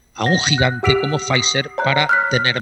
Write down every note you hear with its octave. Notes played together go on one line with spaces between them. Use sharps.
F#5 A#6
F#6
G4 F#5 E6 B6 D7 F7
D#6 C7
C#5 A#5 F#6
F6 F#6 B6